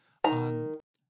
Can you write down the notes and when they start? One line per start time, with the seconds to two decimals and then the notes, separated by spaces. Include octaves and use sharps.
0.24 D#3 A#5